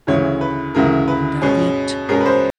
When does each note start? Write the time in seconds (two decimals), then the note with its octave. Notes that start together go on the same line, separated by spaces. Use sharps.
0.07 D2 C#3 E3 G#3 C#5
0.41 B4
0.75 D2 C#3 E3 G#3 A#4
1.08 B4
1.42 B2 G#3 C#4
2.09 B2 G#3 C#4 A#4
2.21 B4
2.26 C5